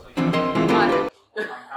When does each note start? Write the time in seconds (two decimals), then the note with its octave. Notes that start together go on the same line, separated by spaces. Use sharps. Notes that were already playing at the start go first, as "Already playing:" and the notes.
0.17 E3 F3 C4 D4
0.33 C4 A#4 D#5 C6
0.55 E3 G#3 C4 E4 F4
0.68 B3 D4 F4 G4 A4 A#4
0.89 G4 B4